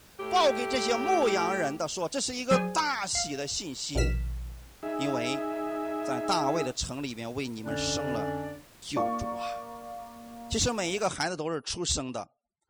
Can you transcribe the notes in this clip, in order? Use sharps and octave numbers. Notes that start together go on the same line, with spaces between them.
A2 G4
F#3 G#4 C5 D5 G#5
F5
A#1 B2 D#3 F6 B6 E7
D#4 G#4 E5
F2 D3 C#4 D4 D5
A#3 D5 C#6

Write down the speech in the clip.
报给这些牧羊人的说，这是一个大喜的信息，因为在大卫的城里面为你们生了救主啊。其实每一个孩子都是出生的，